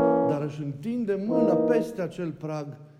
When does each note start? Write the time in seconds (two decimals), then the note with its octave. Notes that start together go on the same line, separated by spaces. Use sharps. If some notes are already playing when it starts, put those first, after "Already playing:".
Already playing: E3 A#3 C#4
1.28 E3 A#3 D#4